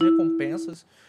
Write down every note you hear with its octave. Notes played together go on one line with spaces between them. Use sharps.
E4